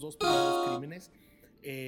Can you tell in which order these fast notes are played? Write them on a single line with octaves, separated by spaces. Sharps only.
G#4 F4 F#4 D#4 C#4